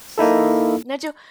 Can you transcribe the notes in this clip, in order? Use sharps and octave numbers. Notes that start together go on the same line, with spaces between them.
A#3 D#4 E4 A4